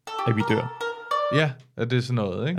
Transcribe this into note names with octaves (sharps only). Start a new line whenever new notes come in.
A4
G4
A#4
A4
A#4
D5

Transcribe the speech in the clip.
at vi dør. Ja, at det er sådan noget, ikke?